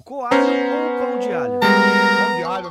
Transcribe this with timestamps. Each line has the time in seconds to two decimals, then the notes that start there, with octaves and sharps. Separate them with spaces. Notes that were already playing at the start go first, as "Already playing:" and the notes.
0.31 B3 C#4 C5 A#5
1.62 G3 G#3 A#4 A#5